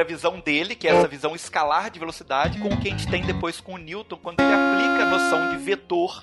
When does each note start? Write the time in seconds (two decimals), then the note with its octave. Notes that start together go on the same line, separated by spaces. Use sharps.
0.90 F3 D4 A4 A#4
2.44 A#1 E2
2.56 G#3
2.70 C2 F2 A2 B3
2.90 G#1 G#2
3.06 B1 F#2 A2
3.21 C#2 F#2 E3
4.39 C#4 F4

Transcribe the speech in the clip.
a visão dele, que é essa visão escalar de velocidade, com o que a gente tem depois com o Newton, quando ele aplica a noção de vetor